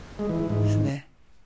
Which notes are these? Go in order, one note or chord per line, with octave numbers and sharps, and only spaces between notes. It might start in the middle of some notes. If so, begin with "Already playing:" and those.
G#3
E3
E3
G#2